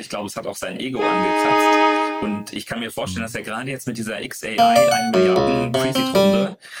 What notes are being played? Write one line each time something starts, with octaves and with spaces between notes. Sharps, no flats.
D#4 G#4
A#3
D5
F#5
F#2
C#2
C3
C4
G3